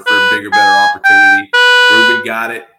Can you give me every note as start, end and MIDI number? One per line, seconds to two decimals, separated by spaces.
0.07 0.34 71
0.53 0.90 80
1.05 1.36 79
1.54 2.21 71